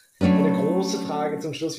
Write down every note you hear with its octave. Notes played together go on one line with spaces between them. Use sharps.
F#3 A3 C#4 D4 B4